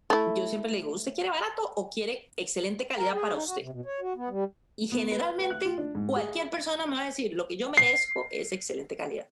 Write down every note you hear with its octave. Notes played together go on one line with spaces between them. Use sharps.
A3 E4
A#4
G#4
D#4
F#4
C3
B2
C#5
F#4
B3
G3
B3
B4
B4
F#6
F4
D4
G#2
G#4
C7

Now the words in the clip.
Yo siempre le digo, ¿usted quiere barato o quiere excelente calidad para usted? Y generalmente cualquier persona me va a decir, lo que yo merezco es excelente calidad.